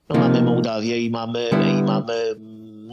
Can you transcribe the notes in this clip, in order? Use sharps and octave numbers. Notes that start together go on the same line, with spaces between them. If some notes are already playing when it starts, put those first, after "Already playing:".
C3 F3 A#3 D#4
D3 G3 B3 E4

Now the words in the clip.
No mamy Mołdawię i mamy, i mamy mm,